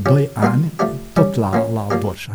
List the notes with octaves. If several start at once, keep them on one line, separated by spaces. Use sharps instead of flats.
F3 C#4 G4
A#2 G3 A#3 D4 F4
F3 A3 D4 G4
G3 C#4 G4
F3 A#3 C#4
F3 A#3 D4 G4